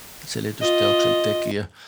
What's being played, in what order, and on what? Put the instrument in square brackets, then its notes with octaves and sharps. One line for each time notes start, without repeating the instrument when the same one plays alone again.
[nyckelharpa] F4 D#5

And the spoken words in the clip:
selitysteoksen tekijä,